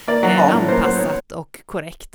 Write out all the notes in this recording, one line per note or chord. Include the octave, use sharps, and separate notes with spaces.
A#3 D5
F#3
C#4
A2 C#5
A#3 C5
F#3 C5
B3 C#5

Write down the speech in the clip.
eh, ja. anpassat och korrekt.